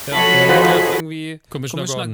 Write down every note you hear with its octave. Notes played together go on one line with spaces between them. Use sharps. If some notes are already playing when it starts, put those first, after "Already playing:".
F3 F#4 A4 C#5 D#5 B5
F4 G#4 A4 C5 F#5